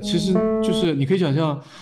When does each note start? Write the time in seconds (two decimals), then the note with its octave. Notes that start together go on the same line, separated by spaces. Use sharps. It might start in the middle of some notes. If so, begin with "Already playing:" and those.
Already playing: G#3
0.35 A3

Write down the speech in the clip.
其实就是你可以想象，